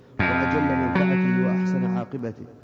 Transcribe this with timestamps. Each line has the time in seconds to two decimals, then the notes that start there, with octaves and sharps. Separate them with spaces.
0.19 F2
0.95 F#3